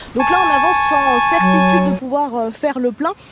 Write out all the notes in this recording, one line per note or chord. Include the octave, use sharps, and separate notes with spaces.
G#5 A5 C#6
F#3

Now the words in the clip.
Donc là, on avance sans certitude de pouvoir faire le plein.